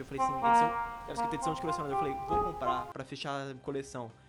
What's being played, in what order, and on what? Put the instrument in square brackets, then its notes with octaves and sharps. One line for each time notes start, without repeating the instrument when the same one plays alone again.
[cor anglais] C4
A#3
A#3
C4
F4
G4
G#4
F4